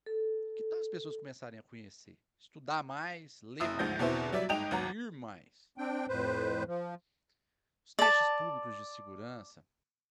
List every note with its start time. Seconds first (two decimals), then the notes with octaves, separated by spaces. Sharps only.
0.06 A4
3.60 F#1 E4 D#6 E6
3.79 D2 G#2 F3 G6 A#6
3.99 E2 B2 C4 E4 C5
4.33 F#3 G3 D5 E5
4.49 G1 G#2 D#4 D#5 G5 F7
4.71 G#1 D#2 F#3 F#5 A#5
5.78 C4 D4 G5
6.09 F2 A2 B4 C5
6.67 F3
7.99 D5 A5